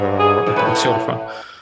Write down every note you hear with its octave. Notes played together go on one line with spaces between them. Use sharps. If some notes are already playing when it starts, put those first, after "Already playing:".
Already playing: G#2
G#4
G#2
A2 B4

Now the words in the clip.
этого серфа.